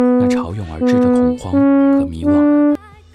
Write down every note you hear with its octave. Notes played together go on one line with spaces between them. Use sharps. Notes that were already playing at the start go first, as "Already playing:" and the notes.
Already playing: B3
B3
C#4
D4